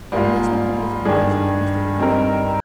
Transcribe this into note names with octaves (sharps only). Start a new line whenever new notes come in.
G#2 G3 A#3 F4
G2 D#3 G3 D4 G#4
G2 G3 C4 D#4 A#4